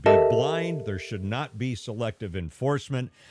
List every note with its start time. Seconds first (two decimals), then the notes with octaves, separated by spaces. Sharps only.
0.06 G4 A4 A#4 D#5 E5 A5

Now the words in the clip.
be blind. There should not be selective enforcement.